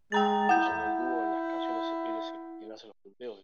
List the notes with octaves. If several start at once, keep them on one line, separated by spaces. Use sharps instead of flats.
G#3 G5 A#5 A6
E4 F#5 G6